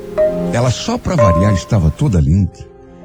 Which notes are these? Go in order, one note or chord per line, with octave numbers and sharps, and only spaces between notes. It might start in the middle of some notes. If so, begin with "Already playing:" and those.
D#5
D5 C6